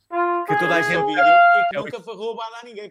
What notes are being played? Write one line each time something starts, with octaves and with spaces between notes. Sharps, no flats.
F4
G#4
F5